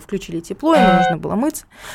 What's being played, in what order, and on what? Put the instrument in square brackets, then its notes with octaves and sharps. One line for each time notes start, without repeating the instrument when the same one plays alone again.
[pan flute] F#3 [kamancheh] C5 F#5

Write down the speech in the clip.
включили тепло, ему нужно было мыться.